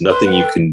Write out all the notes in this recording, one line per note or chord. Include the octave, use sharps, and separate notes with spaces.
B4 C6
F#5
B4 G5
A4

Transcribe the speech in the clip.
nothing you can